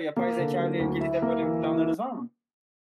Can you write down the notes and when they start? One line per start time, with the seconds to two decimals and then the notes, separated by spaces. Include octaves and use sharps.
0.17 A#3
0.39 D3
0.58 F#3
0.79 D2
1.01 E4
1.22 A#3
1.42 E3
1.63 E3